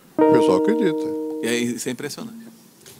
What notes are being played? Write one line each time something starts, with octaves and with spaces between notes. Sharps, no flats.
D#4 A#4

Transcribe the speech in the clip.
O pessoal acredita. E aí, isso é impressionante.